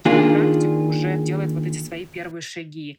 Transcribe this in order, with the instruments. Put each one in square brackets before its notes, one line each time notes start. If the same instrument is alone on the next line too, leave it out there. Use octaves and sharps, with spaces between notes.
[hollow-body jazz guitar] D#3 A#3 D4 F4 G#4